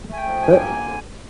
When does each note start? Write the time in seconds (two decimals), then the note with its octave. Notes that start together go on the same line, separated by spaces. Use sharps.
0.09 A3 G#5
0.17 G5
0.26 F3
0.42 G2 G#5
0.50 G5
0.58 A#3 G#5
0.76 D3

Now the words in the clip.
Hey,